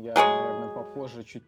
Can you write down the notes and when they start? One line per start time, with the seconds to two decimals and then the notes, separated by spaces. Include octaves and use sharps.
0.16 F#3 G#3 G#4 C#5